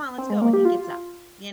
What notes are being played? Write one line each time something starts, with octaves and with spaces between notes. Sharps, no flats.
C4
G#3
A#3
G4
F4